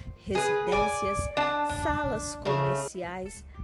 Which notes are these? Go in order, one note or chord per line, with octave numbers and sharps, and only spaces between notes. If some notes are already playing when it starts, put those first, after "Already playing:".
G#4 B4
D5 G#5
D4 A5
D4
C#3 A3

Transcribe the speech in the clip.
residências, salas comerciais